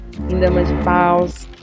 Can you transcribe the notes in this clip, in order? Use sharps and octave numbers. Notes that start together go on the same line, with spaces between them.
D2